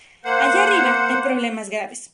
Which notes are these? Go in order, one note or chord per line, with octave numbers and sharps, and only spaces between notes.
A#3 C5 F#5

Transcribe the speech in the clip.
Allá arriba hay problemas graves.